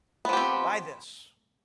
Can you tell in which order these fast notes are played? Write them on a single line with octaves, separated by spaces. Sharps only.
B3 F3 G4 C4